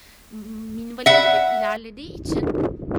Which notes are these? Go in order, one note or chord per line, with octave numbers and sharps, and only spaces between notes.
E5 F#5